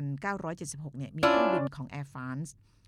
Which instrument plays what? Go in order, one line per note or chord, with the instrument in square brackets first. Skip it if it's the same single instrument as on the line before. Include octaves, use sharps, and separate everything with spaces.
[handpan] C#4 D5 [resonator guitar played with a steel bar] D4 E4 F4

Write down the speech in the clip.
1976เนี่ยมีเครื่องบินของ Air France